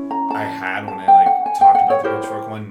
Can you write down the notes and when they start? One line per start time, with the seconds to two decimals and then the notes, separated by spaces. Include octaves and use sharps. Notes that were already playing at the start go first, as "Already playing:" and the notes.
Already playing: C#4 E4
0.11 A#5
0.30 A5
0.88 A5
1.08 G5
1.26 F#5
1.46 G#5
1.61 G5
1.75 F#5
1.90 C#5
2.03 E4 G4 A#4 C5
2.24 C5